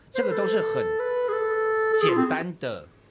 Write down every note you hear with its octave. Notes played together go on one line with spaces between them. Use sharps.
C5
B4
A4
B4
G#4
A4
A4
G#4
F4
C4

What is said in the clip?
这个都是很简单的